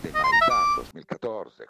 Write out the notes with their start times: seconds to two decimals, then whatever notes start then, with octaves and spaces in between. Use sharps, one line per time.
0.15 D#5
0.24 C6
0.32 A#5
0.41 E5
0.50 D6